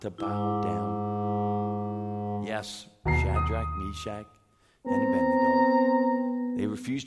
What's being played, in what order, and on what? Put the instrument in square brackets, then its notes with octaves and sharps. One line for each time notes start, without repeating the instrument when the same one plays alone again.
[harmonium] G#2 [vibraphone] E4 D6
[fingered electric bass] D#2 [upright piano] B2 A#5 C7
[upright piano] D#6
[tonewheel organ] B3 [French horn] C4 [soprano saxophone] A#5